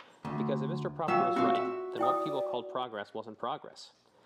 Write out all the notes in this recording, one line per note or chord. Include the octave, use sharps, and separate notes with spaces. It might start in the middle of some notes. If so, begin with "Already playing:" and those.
D2
F#3 F4 E5 F5 G5 E6
C4 F#4 F5
E5
E4 D5 G5 D#6